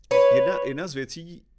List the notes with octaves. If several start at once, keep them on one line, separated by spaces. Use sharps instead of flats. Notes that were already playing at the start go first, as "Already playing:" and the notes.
B4 C#5